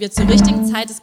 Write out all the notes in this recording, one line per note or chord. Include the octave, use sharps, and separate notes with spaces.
A3
G#3
A3